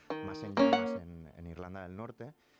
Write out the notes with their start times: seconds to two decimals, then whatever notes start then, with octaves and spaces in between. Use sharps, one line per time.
0.10 D#3
0.57 A#3 C#4
0.73 F#5